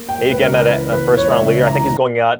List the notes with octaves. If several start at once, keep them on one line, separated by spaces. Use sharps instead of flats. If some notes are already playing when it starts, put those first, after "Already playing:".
Already playing: A#3
G5
C#2
B4
C#3 A#4
E3 B4
A#3 B4
C#2 C#5
E5
C#3 D5
E3 A#5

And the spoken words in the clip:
maybe get him at a, a first round leader. I think he's going out.